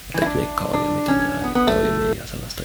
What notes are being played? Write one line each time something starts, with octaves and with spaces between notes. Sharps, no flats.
E3
E4
D4
D4
C#4
B3
B3
A3